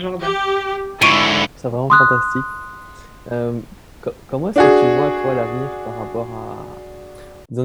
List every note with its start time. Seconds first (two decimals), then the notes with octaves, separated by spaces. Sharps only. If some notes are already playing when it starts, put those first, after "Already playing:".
0.21 G4
1.02 G#2 D3 E4 C#6 D7 D#7
1.90 C6 D#6 F#6
4.56 D4 F#4 G#4